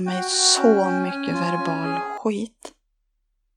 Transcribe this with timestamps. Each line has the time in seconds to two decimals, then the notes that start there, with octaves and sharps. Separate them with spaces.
0.06 F#4 G5
0.32 F#4
0.57 C#4
0.83 C#4
1.08 C#4 G#5
1.34 F4
1.59 C#4
1.84 G#4